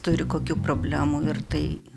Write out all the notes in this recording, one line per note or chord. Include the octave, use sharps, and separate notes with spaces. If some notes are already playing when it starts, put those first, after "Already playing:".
C2 B2 F#3 B3
G2 C#3 F#3 G#3
F#1 F2 G#2 B3
B2 D#3 G#3 B3
G1 D2 A#2 D#3